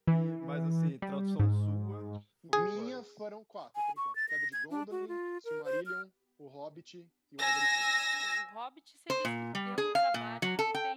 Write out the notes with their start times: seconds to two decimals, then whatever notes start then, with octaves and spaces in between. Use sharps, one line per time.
0.07 E3
1.02 G3
1.40 G#2
2.53 G#4
3.76 G#5
3.97 C#6
4.15 A6
4.29 A#6
4.53 G#6
4.71 D4
4.91 F#4
5.08 F4
5.45 A#4
5.64 C5
5.86 F6
7.40 G#5 E6 A#6
9.10 C5
9.25 A#2
9.55 G3
9.78 G#4
9.95 F5
10.14 A#2
10.42 F#3
10.59 A4
10.75 G5